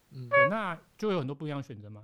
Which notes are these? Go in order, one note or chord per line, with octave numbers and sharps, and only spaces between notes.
C#5